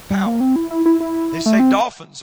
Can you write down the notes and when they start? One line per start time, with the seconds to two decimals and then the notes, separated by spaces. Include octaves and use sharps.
0.10 G3
0.26 A#3
0.40 C4
0.56 E4
0.71 E4
0.86 E4
1.00 E4
1.46 A3
1.60 C4